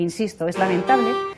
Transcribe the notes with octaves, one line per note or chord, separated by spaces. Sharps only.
A#2 D#3 G3
G4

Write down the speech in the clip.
insisto, es lamentable